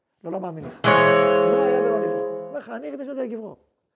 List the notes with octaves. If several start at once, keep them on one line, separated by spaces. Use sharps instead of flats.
E3 G#3 G#4 C5 C#5 F5